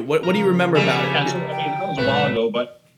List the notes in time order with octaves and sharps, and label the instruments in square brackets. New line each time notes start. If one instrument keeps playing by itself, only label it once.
[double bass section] C#3 F3 [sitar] A#4
[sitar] G3 A3 A#3 [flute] G#5
[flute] G5
[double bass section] B1 G#2 [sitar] A3 [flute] B4